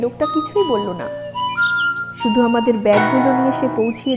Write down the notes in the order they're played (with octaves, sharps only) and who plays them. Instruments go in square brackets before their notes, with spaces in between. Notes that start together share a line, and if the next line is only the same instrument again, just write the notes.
[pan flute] D#6
B5
D5
B5
F6
A#5
[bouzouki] B2 D#3 E3 F#5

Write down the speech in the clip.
লোকটা কিছুই বলল না। শুধু আমাদের ব্যাগগুলো নিয়ে সে পৌঁছিয়ে